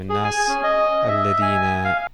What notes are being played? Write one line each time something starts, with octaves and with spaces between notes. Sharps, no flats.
G#4
G#5
C#4
D#5
E5
G#5
F5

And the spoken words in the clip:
الناس الذين